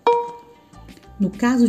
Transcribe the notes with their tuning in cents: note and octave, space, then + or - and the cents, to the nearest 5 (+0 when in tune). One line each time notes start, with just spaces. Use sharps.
A#4 +30